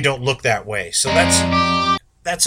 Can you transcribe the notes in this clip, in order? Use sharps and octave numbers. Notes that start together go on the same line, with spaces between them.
F2 G#3 C4 D5 D#5 A#5
G4 D6